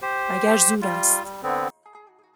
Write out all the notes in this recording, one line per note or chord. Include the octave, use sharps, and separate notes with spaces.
G4 C5
G3 F4
G3
D3 B3 C4